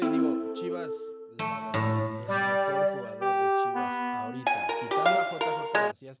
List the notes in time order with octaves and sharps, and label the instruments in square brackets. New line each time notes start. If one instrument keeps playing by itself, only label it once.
[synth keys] C4 [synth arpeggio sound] E4 [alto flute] A4
[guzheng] A3
A2
[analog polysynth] G3 [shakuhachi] D5
[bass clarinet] G4
B3
[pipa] G#5
A#4
G4
F5
A#4
G#3